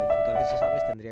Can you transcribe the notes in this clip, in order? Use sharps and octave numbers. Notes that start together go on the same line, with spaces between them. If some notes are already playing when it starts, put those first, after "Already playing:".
Already playing: D5 F#5
E5
D5 F#5
E5